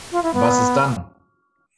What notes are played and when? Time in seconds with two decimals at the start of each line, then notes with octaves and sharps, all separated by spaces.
0.12 F4
0.23 E4
0.34 B3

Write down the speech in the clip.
Was ist dann?